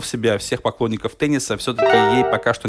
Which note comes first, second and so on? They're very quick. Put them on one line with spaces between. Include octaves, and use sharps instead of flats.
E5 G4 A#5 F#5 A#4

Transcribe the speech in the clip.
в себя всех поклонников тенниса, все-таки ей пока что